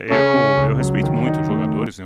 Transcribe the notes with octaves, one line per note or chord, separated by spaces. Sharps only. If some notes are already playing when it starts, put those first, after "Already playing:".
C#3 A3 C#4
C#3
C#2
F#3
D#3
D#4
A3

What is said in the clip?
Eu, eu respeito muito os jogadores, né?